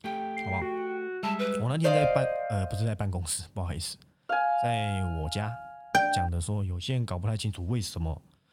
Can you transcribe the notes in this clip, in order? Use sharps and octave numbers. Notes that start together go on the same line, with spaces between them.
A3 G4 G5
C7
F#4
G3 G#3 E5 A5
B4
C5 D5 D#5 F5
F5 G#5
G5